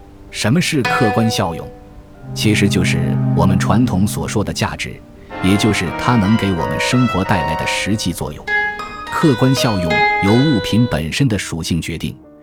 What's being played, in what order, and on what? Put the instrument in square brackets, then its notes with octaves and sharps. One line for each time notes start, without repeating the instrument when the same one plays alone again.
[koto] B3
[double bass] C3 G#3
[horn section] G#2 D3 A3 C4 F4 A5
E3 A#3 D#4 E4 G4 A#4
D3 F3 A#3 A#4 C5 B5
B4 C#5 D#5 A#5
E5
C5 C#5 D#5 F#5 A#5
[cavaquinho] G#4
D#6
A#5
B4
D#5
G#4
B4